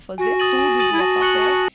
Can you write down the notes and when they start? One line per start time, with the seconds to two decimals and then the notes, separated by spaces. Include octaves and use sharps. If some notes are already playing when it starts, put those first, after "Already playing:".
0.18 F#4 G#5
0.39 D#6 A6 D#7 F#7
0.59 G#5
0.79 D#6 A6 D#7 F#7
0.93 E4
1.00 F#4 A5
1.21 C#6 F#6 C#7 F#7
1.41 A5